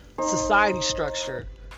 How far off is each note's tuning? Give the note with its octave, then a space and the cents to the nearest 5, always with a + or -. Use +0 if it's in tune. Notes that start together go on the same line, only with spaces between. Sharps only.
D#4 +0 C5 +35